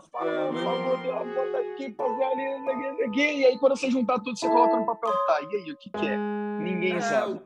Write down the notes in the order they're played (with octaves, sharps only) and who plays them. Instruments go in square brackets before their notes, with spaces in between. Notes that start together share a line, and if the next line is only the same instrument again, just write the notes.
[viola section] F#4 D5
F3 B3 C4 G4 A#4 C6
F#4 G#4
[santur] A4 B4
D#6
E4 A4 E5
[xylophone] C#5 C6 D#6
[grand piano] G#3